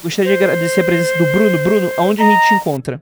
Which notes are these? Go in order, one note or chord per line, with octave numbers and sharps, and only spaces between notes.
C5
D#5 A#5